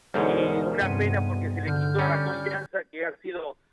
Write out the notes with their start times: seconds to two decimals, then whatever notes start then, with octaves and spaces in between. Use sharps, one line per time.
0.14 D2 G#2 B2 E3 G#3 A#4 C5 C#5
0.82 G2 C3 B3 D#7
1.68 D3 F6 G6
1.99 G3 C#4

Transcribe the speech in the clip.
y una pena porque se le quitó a Gastón Llanza, que ha sido